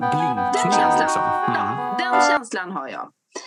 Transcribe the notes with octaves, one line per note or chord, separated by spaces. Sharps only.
B3 G5
G#5
B3 G5
E5
D#4 G5
F#4
G#4
B3
D4 F5